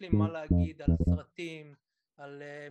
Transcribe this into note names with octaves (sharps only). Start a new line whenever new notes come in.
G#2
F2
E2
E2
F2